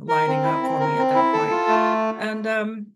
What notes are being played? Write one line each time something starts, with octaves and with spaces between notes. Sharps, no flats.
A#4
C4
E4
C4
A#4
C4
E4
A4
F4
A3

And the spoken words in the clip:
lining up for me at that point. And um,